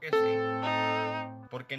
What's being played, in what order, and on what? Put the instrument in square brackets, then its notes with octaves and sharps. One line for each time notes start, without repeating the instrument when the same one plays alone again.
[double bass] A2 C4 [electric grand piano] A4
[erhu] D#4